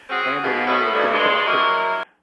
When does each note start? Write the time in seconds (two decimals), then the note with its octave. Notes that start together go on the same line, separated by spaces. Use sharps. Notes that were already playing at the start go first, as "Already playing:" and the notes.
0.10 G#3 C4 C#4 F#4 G#4
0.44 G#2 B2 A#3 B3
0.67 A3 B3 C#4 D#4 E4
0.94 D2 G2
1.13 G2 G#3
1.47 F#3 A#3 E4 A#4